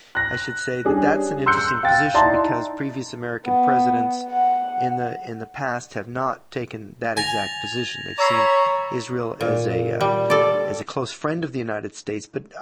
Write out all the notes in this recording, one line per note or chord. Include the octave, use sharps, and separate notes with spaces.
F#6 A#6
G3 C#4 D4 G#4
C6 E6 F#6 G6 C#7
F5 G5 A6
D#4 E4 D5 A5 A#5 C6
B3
F#5
G#5 A6 A#6 F7
C#5 A#5 B5 C#6 E6 C7
A#2
G3
A4 D5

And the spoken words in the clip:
I should say that that's an interesting position because previous American presidents in the in the past have not taken that exact position. They've seen Israel as a uh, as a close friend of the United States, but